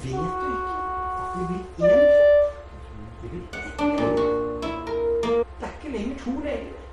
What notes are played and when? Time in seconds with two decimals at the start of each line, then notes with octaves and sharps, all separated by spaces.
0.14 F#4
1.82 D5
3.53 F#5
3.78 D4
3.98 A#2
4.17 F#4
4.62 E4
4.87 A#4
5.23 A#3